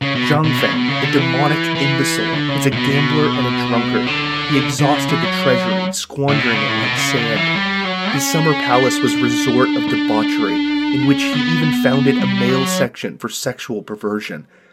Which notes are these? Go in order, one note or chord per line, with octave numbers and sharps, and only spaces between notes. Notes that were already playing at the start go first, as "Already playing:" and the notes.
C#3
B2
B2
C#3
B2
C#3
D3
E3
E3
D3
C#3
A2
B2
B2
D3
D3
C#3
E3
F#3
A2
B2
C#3
A2
B2
C#3
D3
E3
G3
F#3
C#4
D4
D4
C#4
B3
B3
G3
F#3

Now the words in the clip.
Zhang Feng, the demonic imbecile, was a gambler and a drunkard. He exhausted the treasury, squandering it like sand. His summer palace was resort of debauchery, in which he even founded a male section for sexual perversion.